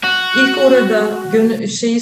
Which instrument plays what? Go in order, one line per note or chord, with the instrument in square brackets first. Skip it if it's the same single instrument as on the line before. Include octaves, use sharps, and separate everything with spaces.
[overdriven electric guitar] F#4